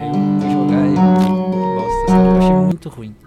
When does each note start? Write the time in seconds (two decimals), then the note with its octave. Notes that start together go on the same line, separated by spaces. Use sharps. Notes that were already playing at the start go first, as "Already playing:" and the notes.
Already playing: D3
0.13 G3
0.41 D3
0.68 G2
0.96 F#3
1.24 F#3
1.52 A#4
1.79 A#4
2.08 F#3
2.35 F#2